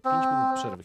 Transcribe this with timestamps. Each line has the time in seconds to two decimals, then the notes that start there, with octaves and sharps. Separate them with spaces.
0.05 C4